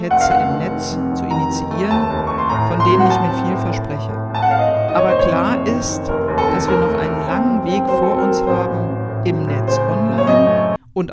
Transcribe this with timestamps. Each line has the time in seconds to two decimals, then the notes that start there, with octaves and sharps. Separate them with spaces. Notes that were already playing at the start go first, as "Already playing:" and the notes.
Already playing: A3
0.10 F1 F#5
0.21 F5
0.31 D#3 F#5
0.50 F1
0.70 D#3
0.91 F2
1.11 F1
1.30 D#3 A#5
1.50 D#3
1.71 A3
1.91 D#2 A5
2.10 D#2
2.27 A3 C#6
2.38 C6
2.49 A2 A#5
2.70 A2
2.80 C6
2.90 F#3
2.99 F#5
3.10 F#3 A5
3.29 C4
3.50 A2
3.69 A2
3.90 A2
4.09 A2
4.30 A2 A5
4.42 F#5
4.49 A2 F5
4.59 D#5
4.68 A2
4.88 D#3 D#5
4.98 C#5
5.08 F#1 C5
5.19 C#5
5.28 F2
5.49 F#1
5.69 D#3
5.89 D#3
6.09 F1 A#4
6.28 D#2
6.38 A4
6.48 D#3
6.68 D#2 A#4
6.88 A3
7.08 D#3
7.27 C4
7.48 F#2
7.67 C4
7.88 F#3 C5
8.02 A4
8.08 C4
8.18 A#4
8.28 F#3
8.47 A1 C5
8.67 A2
8.87 A1
9.08 A2
9.27 F#3
9.47 A2
9.68 C#3 C5
9.88 A3
10.07 F#2
10.18 C#5
10.27 F#2 D#5
10.46 A3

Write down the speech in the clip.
Hetze im Netz zu initiieren, von denen ich mir viel verspreche. Aber klar ist, dass wir noch einen langen Weg vor uns haben, im Netz online und